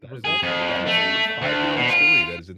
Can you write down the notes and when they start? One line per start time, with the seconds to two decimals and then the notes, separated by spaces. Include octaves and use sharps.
0.25 G#4
0.43 F2
0.87 A3
1.42 D2
1.77 B2
1.90 F4